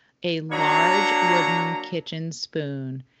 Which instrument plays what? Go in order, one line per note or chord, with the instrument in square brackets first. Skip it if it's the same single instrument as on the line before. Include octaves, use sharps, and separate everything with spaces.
[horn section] F#3 A#3 D4 C#5 A#5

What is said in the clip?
a large wooden kitchen spoon